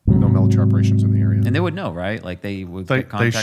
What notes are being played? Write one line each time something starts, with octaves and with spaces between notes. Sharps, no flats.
G#2 C3 F#3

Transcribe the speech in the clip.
No military operations in the area." And they would know, right? Like they would They, get they should.